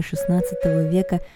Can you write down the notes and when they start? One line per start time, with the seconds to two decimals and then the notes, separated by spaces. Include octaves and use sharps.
0.16 C#5
0.39 B4
0.61 C#5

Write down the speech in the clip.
XVI века